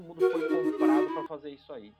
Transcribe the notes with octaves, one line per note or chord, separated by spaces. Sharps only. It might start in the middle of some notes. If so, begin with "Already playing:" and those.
F#4 A#4
B4
E4
A#4
D#4 F#4
D#4
G#4
D#4 F#4
F#4
E4